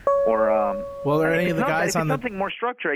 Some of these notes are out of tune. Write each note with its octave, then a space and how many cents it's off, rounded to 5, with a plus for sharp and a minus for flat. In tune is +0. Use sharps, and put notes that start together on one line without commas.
C#5 +15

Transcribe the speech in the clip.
Or um, Well, are any of the not- guys if on the something more structured,